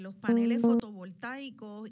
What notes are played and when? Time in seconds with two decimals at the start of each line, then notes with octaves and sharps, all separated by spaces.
0.28 A#3
0.64 A#3